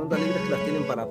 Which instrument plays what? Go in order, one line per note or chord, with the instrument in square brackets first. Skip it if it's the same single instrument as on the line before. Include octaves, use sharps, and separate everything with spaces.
[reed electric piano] F#3 G#3 [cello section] C#4 B4 C#5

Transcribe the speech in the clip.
ondas libres que las tienen para